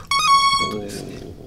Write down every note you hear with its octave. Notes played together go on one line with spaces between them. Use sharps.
C#6
D#6
C#6